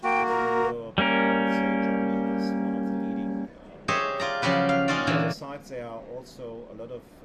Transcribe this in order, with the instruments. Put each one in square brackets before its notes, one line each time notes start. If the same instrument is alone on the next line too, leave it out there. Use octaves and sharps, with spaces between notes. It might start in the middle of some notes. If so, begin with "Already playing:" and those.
[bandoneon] A#3 F#4 [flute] G5
[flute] A#4
[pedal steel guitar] G3 A#3 C#4 A#4
[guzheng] G4 G#4 C5 C#5 D#5 E5
F4 D5 A#5
C#3 F3 F#3 G4 B4
F5
C#4 D#4 F4 F#4 D5
A#2 D3 E3